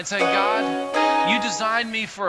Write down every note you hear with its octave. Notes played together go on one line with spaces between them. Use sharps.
C#4 F#4 B4 D#5 F#5
C#4
C#4 D#4 G#4 B4 D#5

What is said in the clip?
and saying, God, you designed me for